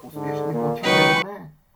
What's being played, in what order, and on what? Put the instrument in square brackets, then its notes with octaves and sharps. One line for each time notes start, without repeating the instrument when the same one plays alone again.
[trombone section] G#2 D3
A#2
[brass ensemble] C#2 D#5 G5 [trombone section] D#3 F#3 [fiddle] B4 C#6